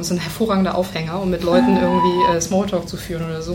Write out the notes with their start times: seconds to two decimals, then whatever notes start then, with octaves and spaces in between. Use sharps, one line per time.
1.52 B3 A5
1.90 B5